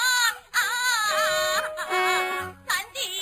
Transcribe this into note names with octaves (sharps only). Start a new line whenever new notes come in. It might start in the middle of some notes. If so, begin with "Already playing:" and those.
D#5
F#4